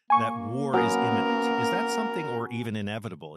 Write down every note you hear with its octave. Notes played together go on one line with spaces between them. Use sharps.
A#3 G#5 C#6
F#3 B3 C#4 F#4 A#4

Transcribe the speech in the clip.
that war is imminent. Is that something, or even inevitable?